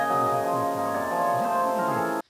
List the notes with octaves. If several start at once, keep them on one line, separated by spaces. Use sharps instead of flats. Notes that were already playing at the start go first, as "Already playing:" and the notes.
Already playing: C#3 A#3 D#5 G#5
F#3
C#3
F3
D#4
A#3
C#5
C3 D5
F3
C#5
D#4
A3 C5
E4
C#4 A#4
G#4
E3 A4